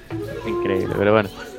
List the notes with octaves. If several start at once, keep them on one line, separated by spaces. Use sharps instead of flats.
E4
G#4
C#5
A#4
F4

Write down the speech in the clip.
Increíble, pero bueno.